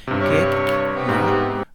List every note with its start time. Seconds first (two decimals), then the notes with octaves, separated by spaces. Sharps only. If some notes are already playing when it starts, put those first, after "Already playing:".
0.07 G2 C3
0.20 C#5
0.95 C3 B3 C4
1.08 G#2 G4